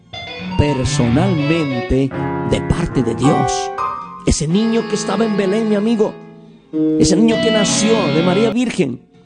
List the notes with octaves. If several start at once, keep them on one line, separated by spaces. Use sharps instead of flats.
F5
B4
F#3
A#5
C3
D3
E2
B2
C#5
E4
C#5
F#4
F2 C#3
E2 A#2
G4 C5 F#5 G5 C#6 D6
A#5 C6 D6 D#6
E3 A3 G#4
D#3
A#1 E4
C#2 C#4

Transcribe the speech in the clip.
personalmente de parte de Dios. Ese niño que estaba en Belén, mi amigo, ese niño que nació de María Virgen,